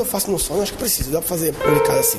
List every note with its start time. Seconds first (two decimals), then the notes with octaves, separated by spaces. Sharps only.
1.61 C5
1.64 A4
1.68 A#4